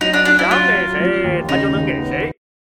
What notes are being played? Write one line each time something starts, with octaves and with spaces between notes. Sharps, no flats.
F#3 D#4
D4
F#3 D4
E4
F#3 F4
F#3
F3
D#2
C#3 D#4
D#2
B3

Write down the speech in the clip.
想给谁他就能给谁。